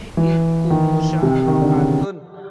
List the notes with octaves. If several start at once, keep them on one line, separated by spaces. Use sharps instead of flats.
E3
D#3
C3
D#3
D3
C#3